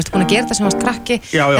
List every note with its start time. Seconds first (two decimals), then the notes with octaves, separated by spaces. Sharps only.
0.13 D#3 A#3 G5
0.64 D3 G3 A#3